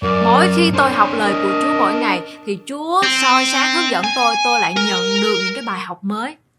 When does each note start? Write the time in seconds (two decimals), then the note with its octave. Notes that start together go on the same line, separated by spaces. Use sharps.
0.03 F#2 A#4 D5
0.74 D4 C5 C#5
1.25 A#4 D#5
3.03 C4
4.04 G#5
4.77 A#4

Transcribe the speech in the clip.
mỗi khi tôi học lời của chúa mỗi ngày thì chúa soi sáng hướng dẫn tôi tôi lại nhận được những cái bài học mới